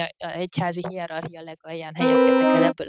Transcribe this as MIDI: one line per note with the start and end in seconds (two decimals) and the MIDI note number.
2.01 2.70 60
2.01 2.36 70
2.01 2.36 71
2.41 2.67 63